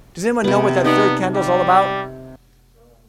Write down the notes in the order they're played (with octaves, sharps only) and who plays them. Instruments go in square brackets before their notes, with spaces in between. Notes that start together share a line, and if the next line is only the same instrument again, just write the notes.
[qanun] C3 B3
[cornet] B3 [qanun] D#4 A4 D5
[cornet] G3